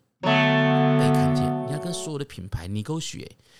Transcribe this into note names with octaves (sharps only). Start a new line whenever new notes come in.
D3 F#3 A3 B3